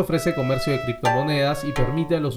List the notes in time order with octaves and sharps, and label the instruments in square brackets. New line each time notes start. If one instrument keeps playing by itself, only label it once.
[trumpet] E5
[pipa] G4 D5 A5 [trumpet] C#5
[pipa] D3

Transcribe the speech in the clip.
ofrece comercio de criptomonedas y permite a los